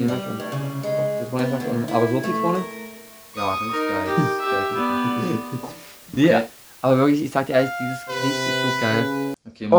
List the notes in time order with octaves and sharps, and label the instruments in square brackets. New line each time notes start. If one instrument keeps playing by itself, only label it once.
[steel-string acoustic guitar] G3
A2
C#3
G#3
B3
D2
E4
A3
A#4
[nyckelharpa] C#6 D#6
D#4 A#4
G4
G4 E5
B3 D5
[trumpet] F5
[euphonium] C3 [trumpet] B4
[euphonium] C#3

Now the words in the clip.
Nee, mag ich auch nicht. Zitro- Zitroneneis magst du auch nicht. Aber so Zitrone? Ja, das ist geil. Das ist geil kicken. Nee. Okay. Aber wirklich, ich sag dir ehrlich, dieses Gericht ist so geil. Okay, Oh.